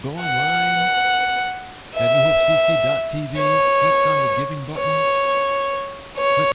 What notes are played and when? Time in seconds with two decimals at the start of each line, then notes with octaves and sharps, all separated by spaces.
0.22 F#5
1.96 E5
3.37 C#5
4.77 C#5
6.17 C#5